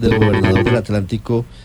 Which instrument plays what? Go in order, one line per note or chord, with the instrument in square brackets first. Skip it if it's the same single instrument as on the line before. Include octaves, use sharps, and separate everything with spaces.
[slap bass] G#2 [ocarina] A#4
[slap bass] A2 [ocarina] A4
[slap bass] A2
[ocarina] G4
[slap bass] A2 [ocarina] F#4
[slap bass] A2 [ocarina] F#4
[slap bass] A2 [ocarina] F4
[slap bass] A2 [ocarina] F#4